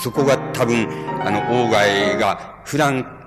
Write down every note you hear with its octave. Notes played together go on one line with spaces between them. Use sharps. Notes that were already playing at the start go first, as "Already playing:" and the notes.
Already playing: C6
C3 D#3 A#3 C#4
C3 D#3 F#3 C#4 A#5
F#5
G#5
F#5
F5
F3 G#3 C#4 D#5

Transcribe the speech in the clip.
そこが多分、あの、外が普段、